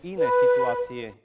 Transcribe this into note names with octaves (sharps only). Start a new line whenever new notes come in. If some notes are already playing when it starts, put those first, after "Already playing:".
B4